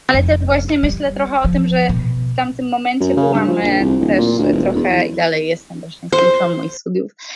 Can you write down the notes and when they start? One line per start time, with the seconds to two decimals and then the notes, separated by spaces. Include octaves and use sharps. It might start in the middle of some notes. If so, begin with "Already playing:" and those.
0.14 F1
0.83 G3
1.44 F3
1.89 B2
3.01 F#2
3.17 C#3
3.35 G2
3.48 F3
3.63 A#1
3.80 C2
4.00 D1
4.18 A#2
4.39 D2
4.52 E1
4.76 E2
6.12 C5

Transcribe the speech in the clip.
Ale też właśnie myślę trochę o tym, że w tamtym momencie byłam e, też trochę i dalej jestem, bo jeszcze nie skończyłam moich studiów,